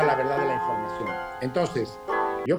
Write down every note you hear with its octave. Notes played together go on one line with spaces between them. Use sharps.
C4 G#4 A4 F#5
F3 F4 G#4 C5
F5 F#5 C6
G3 A3 B3 E4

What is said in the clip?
a la verdad de la información. Entonces, yo